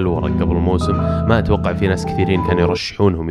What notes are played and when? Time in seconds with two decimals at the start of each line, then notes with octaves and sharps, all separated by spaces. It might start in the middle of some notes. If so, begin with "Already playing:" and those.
Already playing: B4
0.11 E2 B2 G3
0.81 E2 C3 E3 A3 C4 D#5 D#6
0.99 E5 E6
1.52 G2 E3 A3
1.87 A4 A5
2.04 G4 G5
2.22 E2 D#3 A3 C4 A5
2.35 B5
2.48 A4 A5